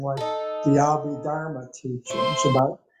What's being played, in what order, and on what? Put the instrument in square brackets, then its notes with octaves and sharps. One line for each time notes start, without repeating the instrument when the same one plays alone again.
[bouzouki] D#4 A4
[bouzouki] A3 [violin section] C5 C6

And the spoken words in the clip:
like the Abhidharma teachings about